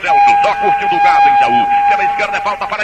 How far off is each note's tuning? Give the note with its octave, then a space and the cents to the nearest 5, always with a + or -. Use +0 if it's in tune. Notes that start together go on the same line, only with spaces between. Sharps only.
G#5 -40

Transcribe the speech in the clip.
Celso, só curtindo o gado em Jaú. Pela esquerda é falta para